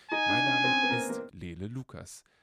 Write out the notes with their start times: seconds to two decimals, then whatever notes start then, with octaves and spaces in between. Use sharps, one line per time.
0.11 D#4 G#5
0.28 D4
0.46 C#4
0.64 C4
0.82 B3
0.90 A#3
1.09 A#3